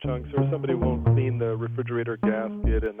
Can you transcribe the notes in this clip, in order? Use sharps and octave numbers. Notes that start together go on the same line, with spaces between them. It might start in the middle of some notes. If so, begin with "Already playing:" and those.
D2
C#3
F3
D#2
A#2
G#3
A#1